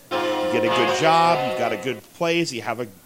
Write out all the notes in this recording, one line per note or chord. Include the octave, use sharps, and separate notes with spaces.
G#2 C4 F4
A#2 G#3
F#4 C5
B2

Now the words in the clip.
You get a good job, you've got a good place, you have a